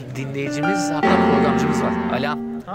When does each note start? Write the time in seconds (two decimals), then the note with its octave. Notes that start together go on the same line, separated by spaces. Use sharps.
0.46 D4
0.63 G5 F6
1.03 F2 F#3 A3 A#3 G4